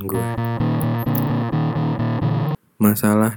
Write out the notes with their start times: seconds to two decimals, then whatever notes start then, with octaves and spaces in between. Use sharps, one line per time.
0.14 A#2
0.37 A#2
0.60 A#2 D#3
0.83 A#2
1.06 A#2 D3
1.30 A#2
1.52 A#2 D#3
1.75 A#2 D#3
1.99 A#2 D#3
2.21 A#2 D3 E3